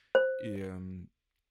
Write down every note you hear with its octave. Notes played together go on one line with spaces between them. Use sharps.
C5